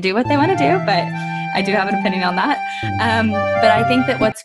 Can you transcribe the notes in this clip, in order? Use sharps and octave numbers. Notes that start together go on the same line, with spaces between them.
A2 A5
B2 G5
D3
E3 F5
E5
A5
G5
G3
G5
A5
G5
G5
A2
G2
D5
G5
F5
C3 F5
G5